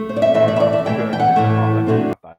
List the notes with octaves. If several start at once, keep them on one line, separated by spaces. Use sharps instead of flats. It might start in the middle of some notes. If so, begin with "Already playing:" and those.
Already playing: A3
C5
D5
E5
A2 E3 A3 E5
D5
E5
D5
E5
A2 E3 A3 G5
G5
F#5
A2 E3 A3
D3 F#3 A3 C4